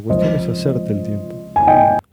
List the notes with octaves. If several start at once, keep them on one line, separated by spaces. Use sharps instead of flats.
C#2 C3 F3 C5 D#5
G#5
D#5 G5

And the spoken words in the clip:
cuestión es hacerte el tiempo. Mm. O